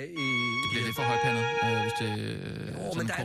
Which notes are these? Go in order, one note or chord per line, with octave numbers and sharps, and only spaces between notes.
C#6
A#4 G#5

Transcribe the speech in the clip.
Øh, Det bliver lidt for højpandet, øh, hvis det øh, Jo, sådan men der er